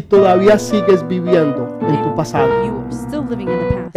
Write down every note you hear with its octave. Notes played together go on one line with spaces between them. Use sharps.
A#2 D#5
B3
B3 D5
B3
B3 D#5
D4
A#2 A4
A#2
C2 A#4
B2
A#3
B2
F#3 B4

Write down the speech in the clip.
todavía sigues viviendo en if tu pasado. you are still living in the past.